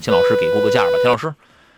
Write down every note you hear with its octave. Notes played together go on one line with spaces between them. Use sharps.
B4